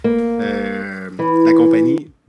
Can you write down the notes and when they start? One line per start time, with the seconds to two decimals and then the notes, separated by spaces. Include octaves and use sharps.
0.04 A#3
1.19 E3